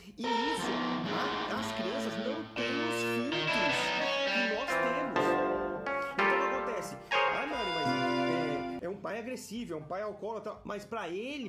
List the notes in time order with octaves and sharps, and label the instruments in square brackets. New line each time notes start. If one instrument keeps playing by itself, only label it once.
[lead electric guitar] A4 A#4
F3 B3
A2 G#3
A2
[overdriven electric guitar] A#2
D#3
D4 E4
B3 D#4
C#4
G3
[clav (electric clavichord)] E3 C4 F4
G1 D2 F3 A5
C#4
G3 A#3 F4 G4 A4
G#4 A#4 C5 C#5 G#5 A#5
[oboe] B4 [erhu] F5
[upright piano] C3 [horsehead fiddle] F4 D5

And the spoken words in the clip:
E isso, a, as crianças não têm os filtros que nós temos. Então o que acontece? Ah, Mário, mas é, é um pai agressivo, é um pai alcoólatra, mas para ele,